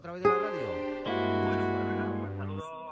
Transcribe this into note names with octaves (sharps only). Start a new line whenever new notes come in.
D4 G4 G#4 C5
G2 G#3 A#3 E4 F#4